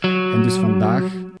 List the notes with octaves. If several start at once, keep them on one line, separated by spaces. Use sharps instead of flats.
F#3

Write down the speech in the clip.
En dus vandaag